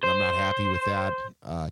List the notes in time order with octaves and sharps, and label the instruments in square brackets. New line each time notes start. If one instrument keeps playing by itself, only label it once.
[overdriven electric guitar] C5